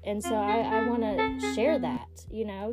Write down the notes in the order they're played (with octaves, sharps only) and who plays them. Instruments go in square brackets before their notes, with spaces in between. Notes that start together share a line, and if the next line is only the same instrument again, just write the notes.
[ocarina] C4 [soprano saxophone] F4
[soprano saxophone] G#4
A4
A4
G#4
[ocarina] B3 [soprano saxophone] G#4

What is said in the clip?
And so I, I want to share that, you know?